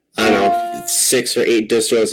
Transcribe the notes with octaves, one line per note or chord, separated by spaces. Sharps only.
F#4
A#3
F4